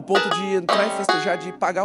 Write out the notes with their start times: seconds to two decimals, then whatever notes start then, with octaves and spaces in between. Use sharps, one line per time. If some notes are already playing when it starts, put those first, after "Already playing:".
0.15 G#4 A#4 B4 A5
0.31 G#4
0.69 G3 A3 C4 C#4 D#5
1.09 F#4 G#4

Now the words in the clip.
ponto de entrar e festejar, de pagar